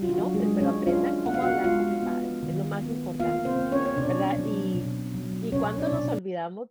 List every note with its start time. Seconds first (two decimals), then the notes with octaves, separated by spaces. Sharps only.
0.02 F4
0.09 F#3 D4 F#4
0.34 G#3 G#4
0.48 D4
0.60 C#4 C#5
0.87 D4 F4 F5
1.26 B3 F#5
1.34 F5
1.42 F#4 F#5
1.64 G#3 F4 F5
2.03 B3
2.43 D#3
2.82 B3
3.20 A#3 F4 F5
3.45 C4 C5
3.59 A#3
3.72 C#4 C#5
3.86 C#5
3.97 B2 D4 D5
4.37 F#3
4.75 B2
5.15 F#3
5.52 B2 C#4 C#5
5.78 D4 D5
5.92 B2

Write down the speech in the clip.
mi nombre, pero aprendan cómo hablar con mi padre, es lo más importante, ¿verdad? Y, y cuánto nos olvidamos